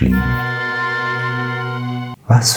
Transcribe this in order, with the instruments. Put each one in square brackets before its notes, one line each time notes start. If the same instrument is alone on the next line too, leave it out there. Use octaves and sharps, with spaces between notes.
[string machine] B2 F#5 [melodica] A#4 [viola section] C6 [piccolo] A6